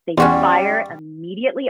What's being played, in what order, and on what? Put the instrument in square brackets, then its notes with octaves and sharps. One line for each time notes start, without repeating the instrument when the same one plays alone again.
[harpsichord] E2 [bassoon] G3 [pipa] C#4 F#4 C6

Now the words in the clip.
They fire immediately.